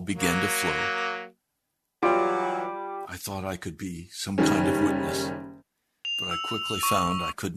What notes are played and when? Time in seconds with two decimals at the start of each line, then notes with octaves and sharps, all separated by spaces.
0.13 F#3 A#3
2.03 E3 F#3 G3 F4 D6
4.38 F#1 D#3 G3 C#4
6.05 F7
6.31 E6
6.83 C#6